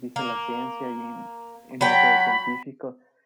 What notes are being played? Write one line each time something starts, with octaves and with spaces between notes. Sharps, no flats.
A#3
F#3 G5 B5